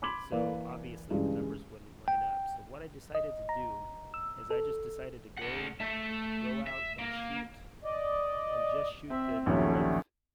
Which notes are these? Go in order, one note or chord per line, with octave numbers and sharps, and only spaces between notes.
B5 C6 D6 G#6 B6 F#7
E3 A#3 B4 D5 F5
G2 C#3 E3 G#3
G5
D#5
A#5
E6
A4
A3 F#5
A3 E5
E5
A#3
D5 D#5
C4 E5
A#1 D#2 F#3 G3 A3 C#4